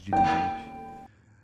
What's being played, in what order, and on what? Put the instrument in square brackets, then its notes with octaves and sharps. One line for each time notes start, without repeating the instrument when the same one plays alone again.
[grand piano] G5